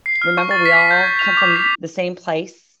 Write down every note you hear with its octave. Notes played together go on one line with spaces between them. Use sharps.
C7
F6
C#6
A6
B6
G6
G#6
F7
D6
B6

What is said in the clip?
Remember, we all come from the same place,